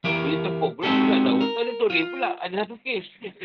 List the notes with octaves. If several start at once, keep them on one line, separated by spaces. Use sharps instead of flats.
E3 G4 A#4
G#3 C4 D#4 F#4 G4 A4
A#4
F4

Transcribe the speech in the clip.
Bila tepuk pula, dia tak tahu. Kan dia tulis pula, ada satu kes.